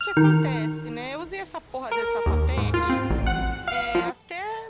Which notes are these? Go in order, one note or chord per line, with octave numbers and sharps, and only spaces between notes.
F6
D#3
A#4
D#2
G#2
F4
C4
A1
F#5
F5
F3